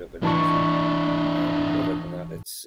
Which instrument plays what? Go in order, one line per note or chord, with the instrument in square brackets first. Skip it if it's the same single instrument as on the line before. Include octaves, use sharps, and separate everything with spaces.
[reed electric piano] E3 A5 C#6 [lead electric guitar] D4 E4